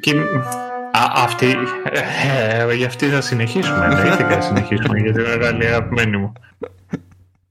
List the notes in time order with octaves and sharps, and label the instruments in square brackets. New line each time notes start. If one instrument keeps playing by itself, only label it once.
[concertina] D5
B3
[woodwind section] F4
G3
F#4
[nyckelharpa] B3 A#4
[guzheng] D3 C4 [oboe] F5
[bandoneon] F3 [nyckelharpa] F#5
[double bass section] A1 G2 A#2 F#3 A3
F1 A#1 F#2 D#3 B3 C#4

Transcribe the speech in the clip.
Και... Α, αυτή, ε, για αυτή θα συνεχίσουμε. Εννοείται θα συνεχίσουμε για τη μεγάλη αγαπημένη μου.